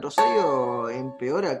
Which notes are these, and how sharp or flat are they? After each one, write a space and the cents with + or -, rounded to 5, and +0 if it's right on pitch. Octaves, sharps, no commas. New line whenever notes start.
C#5 +0 A5 +0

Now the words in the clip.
Rosario empeora